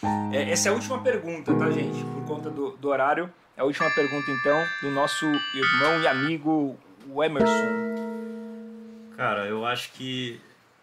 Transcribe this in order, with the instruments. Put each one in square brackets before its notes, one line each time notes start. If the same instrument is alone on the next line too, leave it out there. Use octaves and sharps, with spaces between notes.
[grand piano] G#2 G5 A5 A#5
B2 D#3 G#3
[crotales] D6 G#6 A6 C7 D7
G6 A6
D6 F#7
D#6 F6 F#6 A6 B6 C#7
[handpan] A3 A#4 E5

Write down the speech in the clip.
É, essa é a última pergunta, tá, gente? Por conta do, do horário. É a última pergunta, então, do nosso irmão e amigo o Emerson. Cara, eu acho que